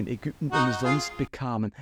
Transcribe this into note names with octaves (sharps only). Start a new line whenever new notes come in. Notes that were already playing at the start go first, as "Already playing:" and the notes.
D#4 F#4
F4 G#4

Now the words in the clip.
in Ägypten umsonst bekamen,